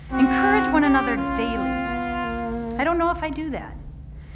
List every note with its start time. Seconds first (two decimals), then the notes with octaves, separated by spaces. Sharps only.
0.11 C4 F#4
0.82 C#4 G4
1.17 F4
1.52 C4
1.89 B3
2.23 A#3